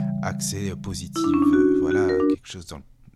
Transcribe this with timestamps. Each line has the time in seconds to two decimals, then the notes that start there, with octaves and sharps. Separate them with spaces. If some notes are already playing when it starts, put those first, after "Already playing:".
Already playing: C#3 E3 G3
1.16 E4
1.24 D4
1.34 C#4
1.42 D4
1.53 F#4
1.91 F#4
2.09 A#4
2.20 D4